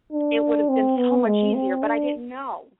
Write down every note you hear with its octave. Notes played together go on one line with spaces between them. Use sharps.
D4
C4
B3
G#3
C4
D4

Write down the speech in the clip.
it would have been so much easier. But I didn't know.